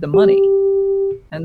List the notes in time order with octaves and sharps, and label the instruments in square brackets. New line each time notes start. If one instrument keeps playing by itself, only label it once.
[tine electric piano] G4